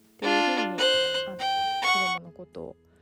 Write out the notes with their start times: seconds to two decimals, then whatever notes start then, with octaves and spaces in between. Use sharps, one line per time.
0.22 D4 F4
0.77 C5 F#6
1.39 G5
1.82 F#5 C#6